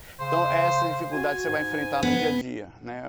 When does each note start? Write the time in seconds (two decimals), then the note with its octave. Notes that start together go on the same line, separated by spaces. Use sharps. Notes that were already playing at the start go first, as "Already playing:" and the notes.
0.19 C#3 C5
1.13 F#4 G#5
1.46 G#2
2.03 B3